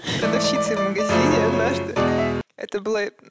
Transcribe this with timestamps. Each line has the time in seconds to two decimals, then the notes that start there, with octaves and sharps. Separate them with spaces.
0.22 G#2 E3 A3 D5
0.33 D5
0.44 D5
0.56 D5
0.66 D5
0.77 D5
0.98 D5
1.09 F#2 C#3 F3 A3 D5
1.31 C#5
1.53 C#5
1.96 E2 B2 G#3 D5
2.07 D#5
2.18 E5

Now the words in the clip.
продавщицей в магазине однажды. Это была